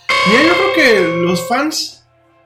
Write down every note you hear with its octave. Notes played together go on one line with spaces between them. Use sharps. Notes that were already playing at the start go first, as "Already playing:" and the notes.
C5 C#5